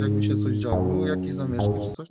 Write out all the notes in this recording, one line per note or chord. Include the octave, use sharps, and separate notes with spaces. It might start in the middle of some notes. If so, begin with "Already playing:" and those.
Already playing: G#2
F#2
G#2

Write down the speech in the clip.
jakby się coś działo, były jakieś zamieszki czy coś,